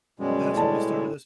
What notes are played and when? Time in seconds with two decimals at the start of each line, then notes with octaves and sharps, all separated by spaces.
0.19 F#2 B2 G3 G#3
0.53 A2 D5 A5